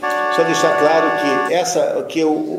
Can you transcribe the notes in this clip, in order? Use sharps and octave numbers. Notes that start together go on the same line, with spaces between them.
D4 F#4 C#5 D5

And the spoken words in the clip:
só deixar claro que, essa, que o,